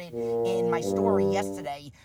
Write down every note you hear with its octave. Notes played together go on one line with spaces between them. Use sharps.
A#2
G2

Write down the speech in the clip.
it in my story yesterday,